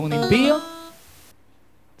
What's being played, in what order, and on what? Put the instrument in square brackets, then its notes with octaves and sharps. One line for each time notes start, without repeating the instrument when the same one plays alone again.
[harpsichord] A#3
F#4
B3
E4